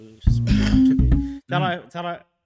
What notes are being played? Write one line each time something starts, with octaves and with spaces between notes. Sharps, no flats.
A#2
G#1
C4
B1
C#4